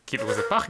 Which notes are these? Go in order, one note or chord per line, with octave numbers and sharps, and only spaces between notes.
C#5
B4
A#4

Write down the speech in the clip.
כאילו זה פח